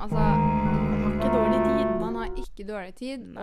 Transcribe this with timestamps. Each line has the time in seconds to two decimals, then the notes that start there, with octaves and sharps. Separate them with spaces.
0.12 D2 D#3 G#3 A#5
0.65 D#3 F#4 A4 D#5
1.20 F#3 A3 F4 A#4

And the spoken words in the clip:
Altså Man har ikke dårlig tid. man har ikke dårlig tid, Nei.